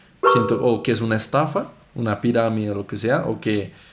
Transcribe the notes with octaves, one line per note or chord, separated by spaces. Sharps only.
G4 A#4 B4 A#5 C#6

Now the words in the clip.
siento o que es una estafa, una pirámide o lo que sea, o que,